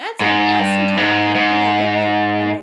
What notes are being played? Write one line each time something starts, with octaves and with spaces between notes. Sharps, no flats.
G#2
G2
G#2
G#2